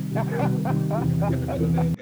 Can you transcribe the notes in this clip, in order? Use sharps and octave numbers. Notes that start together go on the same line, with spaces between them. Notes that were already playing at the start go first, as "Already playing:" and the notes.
Already playing: C3 D#3 G3
C3 D#3 G3
C3 D#3 G3
C3 D#3 G3
E2 C3 E3
E2 C3 E3
E2 C3 E3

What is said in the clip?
eu, eu lembro.